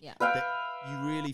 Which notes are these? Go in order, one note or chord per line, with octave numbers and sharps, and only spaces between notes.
B4 E5 F5 G5